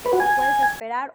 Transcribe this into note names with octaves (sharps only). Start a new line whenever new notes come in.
B4
F#4
G#5